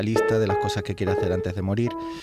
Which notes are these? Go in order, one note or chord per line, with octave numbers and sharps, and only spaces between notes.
A4
G#4
G#4
A4
E4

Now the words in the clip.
lista de las cosas que quiere hacer antes de morir,